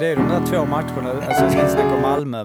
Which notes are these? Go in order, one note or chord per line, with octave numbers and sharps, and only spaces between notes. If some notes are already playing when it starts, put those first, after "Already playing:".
Already playing: D5
E2 B2 G#3 D4
F#5
D2 C#3 F#3 E5
D5
G#4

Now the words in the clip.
det är de där två matcherna, alltså jag ska inte snacka om Malmö,